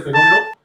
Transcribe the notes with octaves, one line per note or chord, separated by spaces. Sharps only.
A5